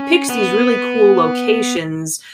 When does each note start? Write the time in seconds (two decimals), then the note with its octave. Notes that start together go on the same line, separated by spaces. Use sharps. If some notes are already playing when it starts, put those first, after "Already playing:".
Already playing: C#4
0.30 B3